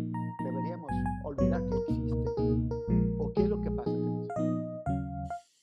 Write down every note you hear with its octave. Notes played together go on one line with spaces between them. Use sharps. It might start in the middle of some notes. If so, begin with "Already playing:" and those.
Already playing: A#2 F3 A#3 D#4
A#5
A#2 F3 A#3 D#4 A#5
A#1 G#2 F#3 B3 G#5
G#5
A#1 G#2 F#3 B3 C#5
B4
A#4
C#2 B2 A#3 D#4
A#4
C#2 B2 A#3 D#4 G#4
A#4
A#1 A#2 F3 G#3
A#1 A#2 F3 G#3 G#4
A#2 F3 B3 D#4 G#4
F5
A#2 F3 B3 D#4 D#5
D#2 C#3 F#3 C#4 F5
F5